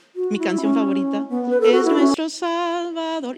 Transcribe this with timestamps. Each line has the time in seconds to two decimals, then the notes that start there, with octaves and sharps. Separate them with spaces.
0.16 F#4
0.39 E4
0.61 C#4
1.29 B3
1.49 B4
1.61 A4
1.72 F#4
1.85 E4
1.97 C#4